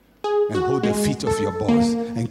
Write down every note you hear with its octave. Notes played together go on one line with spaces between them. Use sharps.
G#4
F#4
G#3
A4
A#3